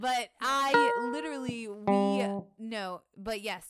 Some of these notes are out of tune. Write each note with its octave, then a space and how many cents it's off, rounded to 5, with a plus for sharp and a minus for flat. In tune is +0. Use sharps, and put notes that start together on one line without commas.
A#4 +25
G3 +25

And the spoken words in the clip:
But I literally, we no, but yes.